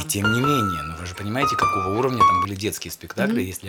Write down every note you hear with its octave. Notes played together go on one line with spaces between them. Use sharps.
F6
E6
D#6
D6
C#6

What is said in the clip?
И тем не менее, ну вы же понимаете, какого уровня там были детские спектакли, если